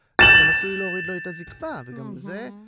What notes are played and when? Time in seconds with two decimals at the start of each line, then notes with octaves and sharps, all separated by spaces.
0.19 A6 E7 F#7